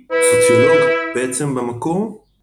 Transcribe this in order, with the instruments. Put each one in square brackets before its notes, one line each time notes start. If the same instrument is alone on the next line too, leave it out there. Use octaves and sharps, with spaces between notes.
[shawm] E4 [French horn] B4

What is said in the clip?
סוציולוג בעצם במקור,